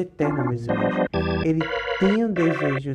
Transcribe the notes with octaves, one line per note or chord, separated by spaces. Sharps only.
C#4 D4 F4
A#2
F3 G3 B3 D4 C5 D#5
E2 E3 G3 G4 A5 G#6
A#4 B4 C#5 F5 B5
F#4 C5 D5 E5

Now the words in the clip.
eterna, meus irmãos. Ele tinha o desejo